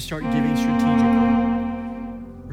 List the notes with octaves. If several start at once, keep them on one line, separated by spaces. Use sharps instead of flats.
A#3 C4